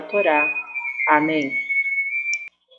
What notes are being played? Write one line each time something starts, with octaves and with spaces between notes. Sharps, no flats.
D#7
D7
C#7
C7
C#7
D7